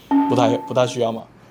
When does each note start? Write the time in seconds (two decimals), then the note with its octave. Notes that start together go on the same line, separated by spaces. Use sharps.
0.11 C#4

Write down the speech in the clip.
不太不太需要嘛。